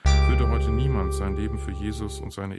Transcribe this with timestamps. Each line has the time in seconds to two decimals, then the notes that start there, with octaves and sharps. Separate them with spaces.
0.05 C#2 G4 D6 D7